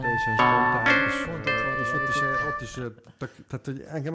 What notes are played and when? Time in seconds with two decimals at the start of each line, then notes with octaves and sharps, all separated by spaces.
0.04 A5
0.39 B2 D3 C#5
0.86 C#4 D4 C5
1.47 C5 D5